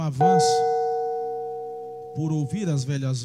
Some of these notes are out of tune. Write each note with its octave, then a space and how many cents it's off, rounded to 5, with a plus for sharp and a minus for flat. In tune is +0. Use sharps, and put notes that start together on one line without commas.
A#4 -20 F#5 +10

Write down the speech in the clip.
avança por ouvir as velhas